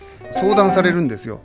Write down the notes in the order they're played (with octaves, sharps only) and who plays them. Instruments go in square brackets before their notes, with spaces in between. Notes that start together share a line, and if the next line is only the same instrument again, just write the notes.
[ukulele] D#5
[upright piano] C4 [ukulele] F#5
[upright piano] G4 [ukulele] G5
[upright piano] G3 [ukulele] F#5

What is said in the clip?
相談されるんですよ。